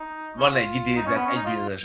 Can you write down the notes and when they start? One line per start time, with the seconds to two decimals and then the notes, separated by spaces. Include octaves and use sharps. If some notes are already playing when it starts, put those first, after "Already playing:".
Already playing: D#4
0.38 C#4
0.52 F4
0.96 D#4
1.07 C#4
1.16 B3
1.26 C#4
1.36 D#4
1.46 F4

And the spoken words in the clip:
van egy idézet egy bizonyos